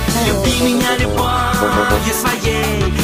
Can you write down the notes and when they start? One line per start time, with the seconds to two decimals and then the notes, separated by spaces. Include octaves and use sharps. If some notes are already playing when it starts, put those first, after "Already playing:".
0.15 A#3
0.25 G#3
0.35 G3
0.46 F3
0.60 E3
0.74 C#3
0.89 C3
1.03 G#2
1.61 G#2
1.76 G#2
1.90 G#2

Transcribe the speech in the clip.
Люби меня любовью своей.